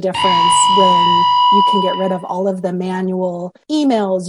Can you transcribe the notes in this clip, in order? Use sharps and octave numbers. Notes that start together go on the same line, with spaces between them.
A#5 B5